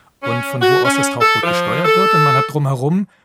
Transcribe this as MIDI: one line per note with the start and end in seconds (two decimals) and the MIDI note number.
0.23 0.53 61
0.61 0.78 66
0.84 1.12 61
1.20 1.40 69
1.43 1.81 53
1.85 2.46 69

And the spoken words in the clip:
und von wo aus das Tauchboot gesteuert wird. Und man hat drumherum